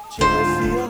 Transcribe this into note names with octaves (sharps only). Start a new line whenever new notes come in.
D1 G#2 D3 F4 C5